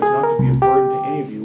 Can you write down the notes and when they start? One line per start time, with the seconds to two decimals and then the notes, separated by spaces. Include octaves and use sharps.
0.02 G#4
0.23 A#4
0.39 C2
0.62 G4